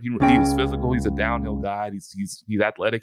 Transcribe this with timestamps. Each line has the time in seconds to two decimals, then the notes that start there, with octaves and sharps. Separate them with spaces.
0.20 C#2 C#4 G5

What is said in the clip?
He he is physical. He's a downhill guy. He's he's he's athletic.